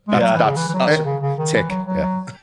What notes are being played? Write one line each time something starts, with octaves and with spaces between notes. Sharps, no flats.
G#3
F#3
E3
C#3
E3
E3
F#3
D#3
C#3
C#3
D#3
E3
F#3
F#3
F#3